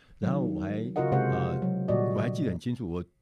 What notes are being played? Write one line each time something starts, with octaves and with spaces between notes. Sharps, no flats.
D#3 F#3
C#3 F4 F#4 A#4 D#5 F#5
C3 G#3 C5 F#5
F#3
A#2 D3 G3 F#4 D5 D#5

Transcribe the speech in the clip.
然后我还啊。呃我还记得很清楚，我